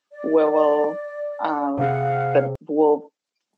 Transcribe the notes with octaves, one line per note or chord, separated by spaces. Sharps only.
D5
C3 G#4 F5 F#5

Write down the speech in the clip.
we will um, that we'll